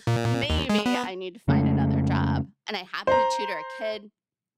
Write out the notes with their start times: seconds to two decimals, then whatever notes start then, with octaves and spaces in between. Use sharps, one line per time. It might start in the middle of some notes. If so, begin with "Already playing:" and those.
0.07 A#2
0.50 D#2
0.69 G#3
0.86 B3
1.48 F2 C#3 G#3 A3
3.07 C5 A#5